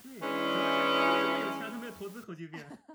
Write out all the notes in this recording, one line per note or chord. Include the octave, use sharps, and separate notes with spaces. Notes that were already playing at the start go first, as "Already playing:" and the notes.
E3 G#3 C#4 D4 E4